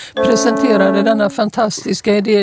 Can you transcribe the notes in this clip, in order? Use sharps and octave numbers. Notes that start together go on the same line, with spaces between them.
A3 C#4 C5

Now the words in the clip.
presenterade denna fantastiska idé.